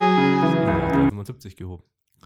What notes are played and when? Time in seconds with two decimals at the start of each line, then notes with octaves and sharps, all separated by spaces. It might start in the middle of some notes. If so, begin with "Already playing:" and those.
Already playing: F#3 G#4
0.17 C#3
0.42 E3
0.67 C#2
0.93 C#3